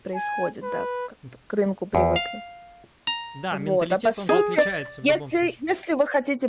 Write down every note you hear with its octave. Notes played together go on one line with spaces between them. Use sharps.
G#5
B4
E2
F5
A#5
G#4
D5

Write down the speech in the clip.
происходит, да, как к рынку привыкнуть. Да, вот. менталитет, а по он сути, же отличается если, если вы хотите